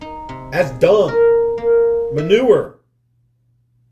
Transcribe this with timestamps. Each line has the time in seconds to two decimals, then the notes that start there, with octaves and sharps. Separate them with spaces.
0.01 D#4
0.29 C3
0.59 G#4
1.08 A#4
1.58 A#3
2.18 E5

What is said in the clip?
as dung, manure.